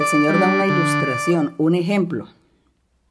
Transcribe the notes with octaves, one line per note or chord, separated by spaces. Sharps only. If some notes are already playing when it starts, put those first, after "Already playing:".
Already playing: D5
G3 D4
D3